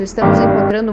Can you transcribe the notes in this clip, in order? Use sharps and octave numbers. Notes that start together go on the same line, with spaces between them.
G#1 G2 D#3 G3 G4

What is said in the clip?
estamos encontrando